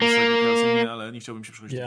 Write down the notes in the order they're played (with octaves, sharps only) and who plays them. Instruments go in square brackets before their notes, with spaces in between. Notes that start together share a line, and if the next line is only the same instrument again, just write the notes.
[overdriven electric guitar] A#3